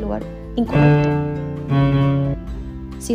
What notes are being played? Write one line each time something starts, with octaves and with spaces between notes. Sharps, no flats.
D3
C#3